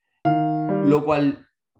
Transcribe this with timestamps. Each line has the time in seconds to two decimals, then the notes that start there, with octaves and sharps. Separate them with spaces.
0.25 D#3 F5
0.69 G3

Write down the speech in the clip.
lo cual